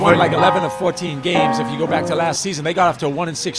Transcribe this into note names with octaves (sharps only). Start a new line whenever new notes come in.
A1 E2 C3 D#3
C5 F#5 G#5 A#5 B5 D#6
A#3 D#4 C#5 G5
G#1 F3 D#4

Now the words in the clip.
won like 11 of 14 games. If you go back to last season, they got off to a one and six